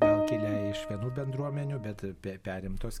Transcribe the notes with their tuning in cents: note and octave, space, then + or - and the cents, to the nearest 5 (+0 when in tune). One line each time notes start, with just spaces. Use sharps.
D#4 -20 D#5 +0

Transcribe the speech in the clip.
gal kilę iš vienų bendruomenių, bet pe- perimtos